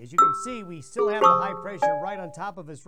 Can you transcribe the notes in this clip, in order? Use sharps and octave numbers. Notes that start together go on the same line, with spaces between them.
G4 E6
G#4
G4 C5 A5 C#6 D#6 E6
D5 G#5